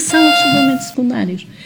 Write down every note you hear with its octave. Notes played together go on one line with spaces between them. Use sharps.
F5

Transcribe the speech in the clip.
são absolutamente secundários.